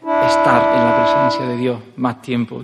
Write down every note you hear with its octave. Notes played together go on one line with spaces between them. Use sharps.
D4 E4